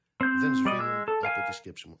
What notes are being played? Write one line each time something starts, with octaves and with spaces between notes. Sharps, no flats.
C4 G6
G3 D5 D#5
G#3 E6
A4
A#4 F5 G#5